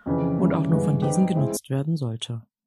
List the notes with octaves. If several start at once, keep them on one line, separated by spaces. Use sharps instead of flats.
F2 C#3 E3
C#3 E3 G3
G2 E3 G#3 B3
G3 C4 D#4 G4 B4
G#3 C4 E4 G#4 C5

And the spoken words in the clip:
und auch nur von diesen genutzt werden sollte.